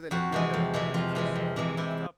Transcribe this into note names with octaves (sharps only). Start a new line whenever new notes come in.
F2 F#4
C3 E3 G#3
F2
C3 E3 G#3
F2 F4
C3 E3 G#3
F2
C3 E3 G#3
C3 E4